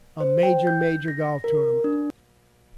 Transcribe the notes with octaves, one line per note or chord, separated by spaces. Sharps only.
C5
G5
G6
A#6
A#4
D4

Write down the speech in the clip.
a major, major golf tournament.